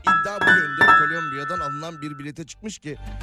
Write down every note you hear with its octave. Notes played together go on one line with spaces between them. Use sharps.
E6 G#6
G#6
F#6 A6
A6
E6 G#6